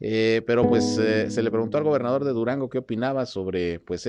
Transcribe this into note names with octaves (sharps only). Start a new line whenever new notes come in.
G#2 G#3 B3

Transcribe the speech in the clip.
Eh, pero pues eh, se le preguntó al gobernador de Durango qué opinaba sobre pues